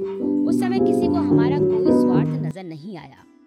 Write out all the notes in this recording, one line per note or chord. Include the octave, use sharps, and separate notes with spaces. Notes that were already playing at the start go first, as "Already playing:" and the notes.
Already playing: G3
B3 D4 G4
B2
G3 C4 F4 G#4
G2
D#3 F#3
F#3
B3 D#4
D#3